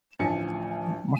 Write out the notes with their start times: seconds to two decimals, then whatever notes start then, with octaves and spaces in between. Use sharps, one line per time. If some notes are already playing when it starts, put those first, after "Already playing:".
0.19 A1 D2 F3 G#5 A5 C#7